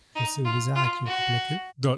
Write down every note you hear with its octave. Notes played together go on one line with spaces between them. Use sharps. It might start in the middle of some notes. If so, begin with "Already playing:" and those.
D#4
F4
F4
F#4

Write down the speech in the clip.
Pensez aux lézards à qui on coupe la queue. Dans,